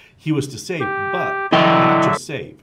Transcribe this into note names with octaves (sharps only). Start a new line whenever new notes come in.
G4
D3 F#3 E4 D#5 E5 G5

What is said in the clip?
he was to save, but not just save.